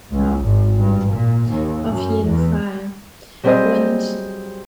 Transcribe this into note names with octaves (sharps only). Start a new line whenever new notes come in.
C#2
G#1
G2
A#2
D#2
F#2
E2
F#3 G3 C4 G#4 C5 D#5